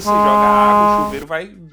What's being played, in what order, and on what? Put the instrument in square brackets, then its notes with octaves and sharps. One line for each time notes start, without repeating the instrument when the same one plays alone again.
[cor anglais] G#3